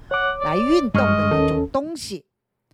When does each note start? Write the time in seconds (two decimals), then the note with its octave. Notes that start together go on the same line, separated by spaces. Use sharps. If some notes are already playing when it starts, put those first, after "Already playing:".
0.11 C#5 F#5 D6
0.41 D5
0.94 G2 G#3 D#5 C#6 F6
1.31 D#2 D#3 C#4 A4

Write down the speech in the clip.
来运动的一种东西，